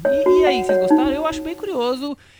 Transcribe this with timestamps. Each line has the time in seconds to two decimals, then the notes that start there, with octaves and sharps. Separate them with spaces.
0.05 C#5
0.26 F#4
0.47 F#5
0.69 C#5
0.91 D#4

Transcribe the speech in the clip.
E, e aí, vocês gostaram? Eu acho bem curioso.